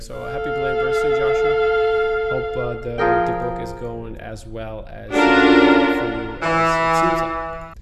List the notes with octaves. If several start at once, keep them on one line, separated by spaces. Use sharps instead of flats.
A4 F5
F3 G#4 A#4 G5
C#4 D4 F4 F#4 A4 A#4
E3